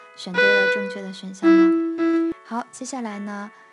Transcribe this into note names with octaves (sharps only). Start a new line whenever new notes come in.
B4
E4
E4